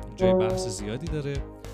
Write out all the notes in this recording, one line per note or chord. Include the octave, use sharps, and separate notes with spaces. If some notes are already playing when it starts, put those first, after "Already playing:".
F#3